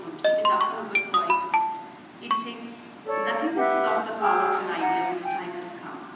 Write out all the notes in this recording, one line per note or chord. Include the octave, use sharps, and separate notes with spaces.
D#5
C6
C#6
D7
D#6
B5
A5
C#6
A4 C#5 D5
G4 B4 E5 F#5
G#4 G5 E6 F6
F#5 A#5
G5 G#5